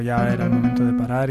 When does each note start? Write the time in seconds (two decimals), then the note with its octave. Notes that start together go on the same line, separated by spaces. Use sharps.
0.17 G3
0.29 F#3
0.41 F3
0.52 B3
0.64 B3